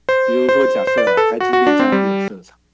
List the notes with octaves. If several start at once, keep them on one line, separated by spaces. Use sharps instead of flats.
C5
C5
C5
D5
B4
A4
F#4
F#4
D4
C4
G3